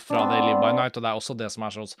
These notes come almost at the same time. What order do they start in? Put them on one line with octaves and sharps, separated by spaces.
D4 B3 C4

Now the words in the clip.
fra i Live by Night, og det er også det som er så